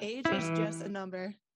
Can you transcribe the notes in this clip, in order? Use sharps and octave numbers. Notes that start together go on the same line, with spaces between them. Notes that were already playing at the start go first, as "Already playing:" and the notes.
E4
G3
E3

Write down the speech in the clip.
age is just a number.